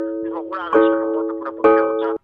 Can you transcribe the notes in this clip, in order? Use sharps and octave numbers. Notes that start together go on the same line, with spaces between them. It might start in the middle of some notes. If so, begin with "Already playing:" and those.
Already playing: E4 A4 C#5
E4 A4 C#5 G#5 C#6
E4 A4 C#5 G#5 C#6